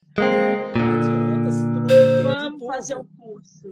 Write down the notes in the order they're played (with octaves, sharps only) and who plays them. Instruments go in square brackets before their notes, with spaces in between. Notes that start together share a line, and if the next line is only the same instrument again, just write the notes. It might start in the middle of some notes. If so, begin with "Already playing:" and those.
[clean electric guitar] G#3 A#3 C4
A#2 D3
[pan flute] C5